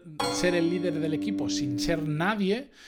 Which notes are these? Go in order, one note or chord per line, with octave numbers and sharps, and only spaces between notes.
G2 B3 C#4 B4 F5 C#6